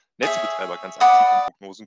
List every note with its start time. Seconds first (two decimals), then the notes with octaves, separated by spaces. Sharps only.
0.23 G#4 C#5 E5
1.00 D5 F#5 B5 D#6